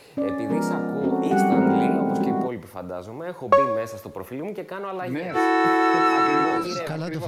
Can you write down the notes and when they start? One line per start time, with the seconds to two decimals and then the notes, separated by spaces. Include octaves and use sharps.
0.17 C#4 D5
0.49 F3 G#3 B3 A#4
1.01 C4 C#4 F#4 A4
1.31 F#3 G3 F#4 G4 F#5
1.52 E3 G#3 A3 C4 E4 A#4
2.17 G#3 F#4
3.52 C#5
5.34 E4 F#4 A4 E6